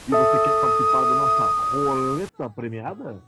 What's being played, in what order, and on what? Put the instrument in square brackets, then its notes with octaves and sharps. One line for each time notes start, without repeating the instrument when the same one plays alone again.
[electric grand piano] A4 E5 [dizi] D#6